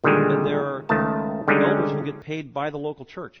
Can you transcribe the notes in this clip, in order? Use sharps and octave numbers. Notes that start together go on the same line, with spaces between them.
A#2 D3 D#3 G3 G#3
C#2 D#3 A3 A5
D3 G3 G#3 C#4 D#4